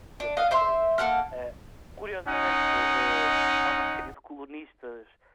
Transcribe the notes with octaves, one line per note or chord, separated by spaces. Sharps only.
D4
D#5 F5 F#5
C5 E5 C6
A#3 A4 F#5 F6
C#4 D#4 D#5 F#5